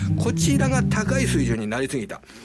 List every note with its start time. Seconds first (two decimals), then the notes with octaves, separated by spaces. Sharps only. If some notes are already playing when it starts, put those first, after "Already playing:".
Already playing: A1 G2
0.10 D#3
0.26 E3
0.41 F1 D#2 C#3 F3
0.53 G3
0.74 G3
1.07 B1 B2 F#3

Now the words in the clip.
こちらが高い水準になりすぎた。